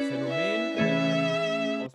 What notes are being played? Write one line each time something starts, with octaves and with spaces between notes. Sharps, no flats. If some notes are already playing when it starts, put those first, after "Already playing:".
Already playing: C#4 E4 B4 D5
E5
E3 A3 C#4 G#4 E5